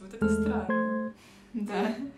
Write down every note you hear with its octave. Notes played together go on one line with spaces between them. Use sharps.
E2 G#3 A3 A4 F6
A3 C5 C6 G#6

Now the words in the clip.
Вот это странно. Да.